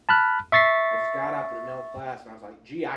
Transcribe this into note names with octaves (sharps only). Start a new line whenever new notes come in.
A5 B5 F6 F#6
E5 C#6 A6 B6 C7